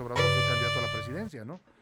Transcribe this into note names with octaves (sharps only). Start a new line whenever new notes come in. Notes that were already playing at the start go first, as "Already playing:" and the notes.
G2 C#3 B4 D5